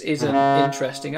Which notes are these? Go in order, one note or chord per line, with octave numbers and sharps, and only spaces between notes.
B2
A2
C#3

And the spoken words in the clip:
isn't interesting